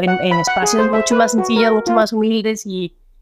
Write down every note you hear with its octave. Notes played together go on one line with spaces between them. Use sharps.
F#5
B5
F#5
G#4
C5
E5
B4
F#4
A#4
F4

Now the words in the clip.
en espacios mucho más sencillos, mucho más humildes y...